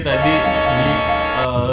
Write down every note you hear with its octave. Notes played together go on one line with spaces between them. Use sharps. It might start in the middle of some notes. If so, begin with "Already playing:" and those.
A#3 C#4 A4 C#5 D#5
F5
D#5
F5
D#5
F5
D#5
F5
D#5
F5
D#5